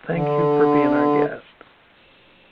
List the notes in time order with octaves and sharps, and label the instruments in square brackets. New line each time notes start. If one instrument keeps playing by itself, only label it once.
[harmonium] D3